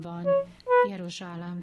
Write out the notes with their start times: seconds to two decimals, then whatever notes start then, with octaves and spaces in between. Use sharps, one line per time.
0.26 C#5
0.69 B4